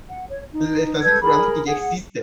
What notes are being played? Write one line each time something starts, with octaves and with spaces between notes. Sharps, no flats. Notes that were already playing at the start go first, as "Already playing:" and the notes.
F#5
C#5
D#4
A4 B4 G6 G#6
G#4 A#4 B5
G#4 F#5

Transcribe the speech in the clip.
Le estás informando que ya existe.